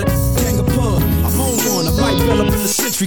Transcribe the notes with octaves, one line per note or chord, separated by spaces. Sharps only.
C#3 C#5
B3
C#3
G#3
C#3
B3
C#3 C#5
B4
A#4
G#3 B4